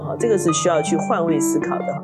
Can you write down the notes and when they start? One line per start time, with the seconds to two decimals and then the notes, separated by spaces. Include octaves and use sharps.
0.21 F4
0.48 D#6
0.75 G5
1.28 E4
1.62 F4
1.80 F5